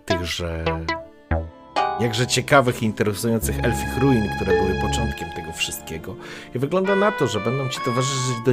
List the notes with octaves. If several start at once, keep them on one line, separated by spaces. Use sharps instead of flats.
E4
B6
E3
E4
E2
G#3 G4 F#5
C#2 G#5
A4
B4
D5
C#6 G#6